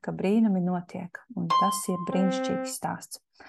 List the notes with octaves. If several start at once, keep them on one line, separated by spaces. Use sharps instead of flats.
C6
C4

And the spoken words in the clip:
ka brīnumi notiek, un tas ir brīnišķīgs stāsts.